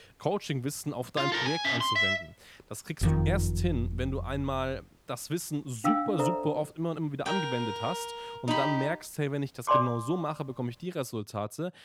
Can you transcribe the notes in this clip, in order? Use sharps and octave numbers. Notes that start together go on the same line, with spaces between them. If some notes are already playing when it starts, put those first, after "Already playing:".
F4
A4 A#4
G#5
C#4 E5
C6
E5
F#1 F2 D#3
D4 F5 G5 E6
A4 C5 D5 E5 A#5
A#4 G5
D#4 G4 B5
D5 G#5 C6 D6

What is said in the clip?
Coaching-Wissen auf dein Projekt anzuwenden. Das kriegst du erst hin, wenn du einmal das Wissen super, super oft immer und immer wieder angewendet hast und dann merkst, hey, wenn ich das genau so mache, bekomme ich die Resultate.